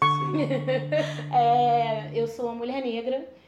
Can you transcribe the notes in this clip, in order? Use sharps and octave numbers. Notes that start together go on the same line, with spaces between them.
D3 C#6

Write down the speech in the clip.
Sim. É, eu sou uma mulher negra.